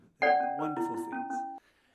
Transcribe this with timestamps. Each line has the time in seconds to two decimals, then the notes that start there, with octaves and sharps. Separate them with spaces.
0.22 C#4 D5 F#5
0.40 C#4
0.59 B4
0.77 E4
0.94 E4
1.12 C#4
1.30 C#4